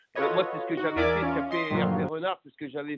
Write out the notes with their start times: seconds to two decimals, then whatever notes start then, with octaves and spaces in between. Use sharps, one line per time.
0.15 F4 F#4 A4 B4 C#5 D#5
0.77 D#4 F#4
0.96 E2 A#4 D5 E5 G#5 D6
1.23 C#4 F4
1.51 D#5 C6
1.70 G2 A#2 D3 F3 F#3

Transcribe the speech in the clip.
Moi, c'est ce que j'avais fait, ce qu'a fait Hervé Renard, c'est ce que j'avais